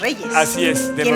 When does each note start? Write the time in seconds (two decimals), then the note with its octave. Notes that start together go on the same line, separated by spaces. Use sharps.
0.23 A#3 A#4
0.54 C4 C5
0.65 C#5
0.76 C5